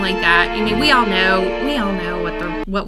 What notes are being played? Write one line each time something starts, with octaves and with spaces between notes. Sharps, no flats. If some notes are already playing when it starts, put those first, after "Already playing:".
Already playing: A#3 F4 A4 A5
F5
D5
A3 D#4 A4
C5